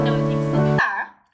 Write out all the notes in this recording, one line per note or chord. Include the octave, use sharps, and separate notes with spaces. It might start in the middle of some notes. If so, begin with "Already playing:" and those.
Already playing: D3 A3 C#4 E4
D3 A3 D4 F#4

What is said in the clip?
Não, eu tenho que sentar.